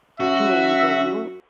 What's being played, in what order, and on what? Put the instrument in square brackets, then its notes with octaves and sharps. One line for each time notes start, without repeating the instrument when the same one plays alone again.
[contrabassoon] F#2 [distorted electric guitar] F#4 [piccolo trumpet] E5